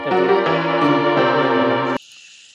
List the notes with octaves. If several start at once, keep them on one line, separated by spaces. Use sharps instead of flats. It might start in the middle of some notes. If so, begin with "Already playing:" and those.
Already playing: C#4 F4 A#4 D5
F#3 F#4
G3 G4
E3 E4
D3 D4
C3 C4